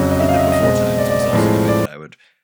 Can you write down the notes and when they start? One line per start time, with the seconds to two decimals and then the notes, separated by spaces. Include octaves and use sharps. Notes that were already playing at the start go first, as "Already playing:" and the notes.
Already playing: F2 C#3 F#3
0.11 D#5
0.20 E5
0.29 F5
0.35 D#5
0.39 E5
0.52 D#5
0.63 B2 G#3 C4 D#5
0.98 D5
1.10 D5
1.22 D5
1.33 A2 F3 G#3 C4
1.68 D5